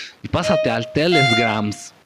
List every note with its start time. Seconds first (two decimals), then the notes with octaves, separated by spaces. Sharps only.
0.43 D#5
1.13 F5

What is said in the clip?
y pásate al Telegrams.